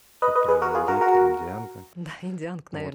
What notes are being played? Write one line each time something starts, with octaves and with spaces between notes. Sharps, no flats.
B4 D#5
B4 D#5
G#4 B4
F#4 A#4
F4 G#4
F#4 A#4
F#4 A#4